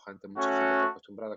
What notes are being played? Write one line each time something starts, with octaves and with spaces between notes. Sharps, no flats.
A3 C#4 F#4